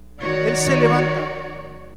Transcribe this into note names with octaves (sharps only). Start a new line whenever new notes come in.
D#3 F#4 C#5 D5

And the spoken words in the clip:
Él se levanta